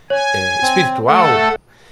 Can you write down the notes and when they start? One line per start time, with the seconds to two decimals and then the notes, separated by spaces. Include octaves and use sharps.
0.10 C#5 G#5
0.62 C4
1.07 A3 A4 F#5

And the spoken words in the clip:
é, espiritual,